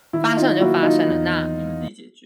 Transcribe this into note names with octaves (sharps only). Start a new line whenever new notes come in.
D#3 E4
D#4 F4
F#3 A#3 D#4 E4 F#4
D#4 F4
E2